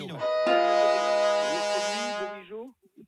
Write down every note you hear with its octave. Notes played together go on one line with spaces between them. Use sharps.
B4 D#5
G#3 F4